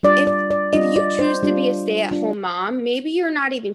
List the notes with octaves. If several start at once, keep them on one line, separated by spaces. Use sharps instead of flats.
G3 D4 F4 D5
D5
D5
G3 D4 F4 D#5
D5
C5
G3 D4 F4
G3 D4 F4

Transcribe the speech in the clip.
if, if you choose to be a stay at home mom, maybe you're not even